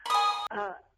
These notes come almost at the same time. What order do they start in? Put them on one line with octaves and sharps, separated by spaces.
B5 D#6 G#5